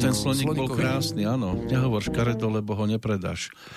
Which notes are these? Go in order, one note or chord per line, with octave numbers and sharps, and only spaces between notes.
C#2 G#2 C4
A1
G#2 D#3 E3 G3
B1 G2 A#2
F#1 B1 B2 D#3
A3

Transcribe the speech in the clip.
No ten sloník bol krásny, áno. Nehovor škaredo, lebo ho nepredáš.